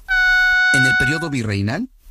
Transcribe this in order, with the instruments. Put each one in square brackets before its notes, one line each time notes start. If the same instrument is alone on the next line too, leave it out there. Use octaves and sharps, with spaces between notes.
[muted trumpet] F#5